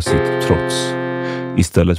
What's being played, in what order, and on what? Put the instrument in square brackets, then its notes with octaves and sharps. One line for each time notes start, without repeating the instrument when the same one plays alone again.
[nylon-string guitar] C3 G#4 [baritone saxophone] F3